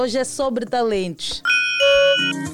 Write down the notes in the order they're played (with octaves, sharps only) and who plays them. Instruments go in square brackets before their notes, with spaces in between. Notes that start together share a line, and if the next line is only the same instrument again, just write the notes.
[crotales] F6 F#6 D#7
[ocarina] C#5 [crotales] F#7